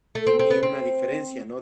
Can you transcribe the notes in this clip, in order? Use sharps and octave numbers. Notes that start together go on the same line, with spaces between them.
A3
C4
C4
B3
C4